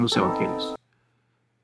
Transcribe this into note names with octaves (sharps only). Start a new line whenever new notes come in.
B3 C4 D#4 A4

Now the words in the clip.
los evangelios.